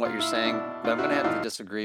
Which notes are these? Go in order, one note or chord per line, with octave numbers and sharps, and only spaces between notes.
A#2 F4
E4
D#4
B2 D4 E4
A#2 D#4 F4
E4 F#4
D4 E4
A2 E3 D#4 F4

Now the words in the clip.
what you're saying, but I'm going to have to disagree